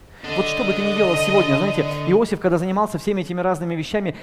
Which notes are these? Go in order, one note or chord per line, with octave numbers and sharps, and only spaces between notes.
D3 D4 D#5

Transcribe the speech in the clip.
Вот что бы ты ни делал сегодня, знаете, Иосиф, когда занимался всеми этими разными вещами,